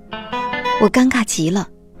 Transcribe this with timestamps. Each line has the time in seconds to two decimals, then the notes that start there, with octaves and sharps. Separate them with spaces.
0.13 A3
0.33 B3 B4
0.53 B3 D4
0.65 B4
0.73 D4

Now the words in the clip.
我尴尬极了。